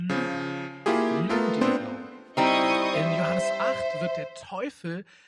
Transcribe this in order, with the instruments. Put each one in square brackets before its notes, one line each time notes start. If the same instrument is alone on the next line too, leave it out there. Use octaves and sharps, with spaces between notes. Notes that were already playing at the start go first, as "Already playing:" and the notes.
[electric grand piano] C#3 F3
A#3 E4 F4 G4 G#4
A3 B3 F4 A4 A#4
B3 C4 D4 C5
[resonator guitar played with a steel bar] G3 C4 D#4 [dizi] E4 [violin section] D#5 C#6 D#6
[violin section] C5 [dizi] E5